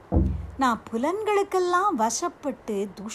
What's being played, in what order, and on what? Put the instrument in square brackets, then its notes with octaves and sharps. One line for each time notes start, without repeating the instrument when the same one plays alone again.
[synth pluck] C2 F2 E3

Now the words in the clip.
நான் புலன்களுக்கெல்லாம் வசப்பட்டு